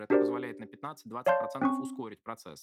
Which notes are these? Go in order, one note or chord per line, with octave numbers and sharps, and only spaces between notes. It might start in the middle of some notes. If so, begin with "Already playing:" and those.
D4 F#4 G4 A#4 C5 D5
C#5 D5 F5 A5 C6 G6
C4 C#4 C#6